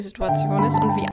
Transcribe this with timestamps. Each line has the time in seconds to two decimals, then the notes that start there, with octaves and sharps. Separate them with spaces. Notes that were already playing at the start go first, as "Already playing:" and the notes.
0.21 E5
0.28 D3 G5
0.59 G2 B5
0.74 A5
0.89 G5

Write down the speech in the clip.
Situation ist und wie